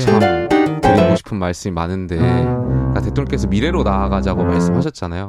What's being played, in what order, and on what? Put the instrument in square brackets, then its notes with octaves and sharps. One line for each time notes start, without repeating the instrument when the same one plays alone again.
[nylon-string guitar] G#3 A3 G4 A4
F4 D5 F5 F#5
D4 D#4 F#4 G4
D#3
F2 G#3 B3 C#4 C5 G5
F#2 F3 A3 B4 E5
[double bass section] B2
C2
C2
C2
F2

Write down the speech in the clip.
참 드리고 싶은 말씀이 많은데, 음. 그러니까 대통령께서 미래로 나아가자고 말씀하셨잖아요.